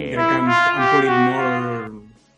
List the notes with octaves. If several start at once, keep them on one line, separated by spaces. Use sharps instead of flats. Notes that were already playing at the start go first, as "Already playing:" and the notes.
E4
F4
G4
F#4
F4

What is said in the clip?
Bé. Crec que han, han polit molt,